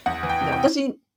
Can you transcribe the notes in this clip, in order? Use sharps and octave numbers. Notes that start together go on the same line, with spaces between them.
E2 F#5
E3
G5
C3
G5